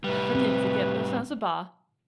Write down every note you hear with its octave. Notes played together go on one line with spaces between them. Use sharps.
A2 C3 G3 B4
C4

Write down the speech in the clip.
fertilt sekret och sen så bara,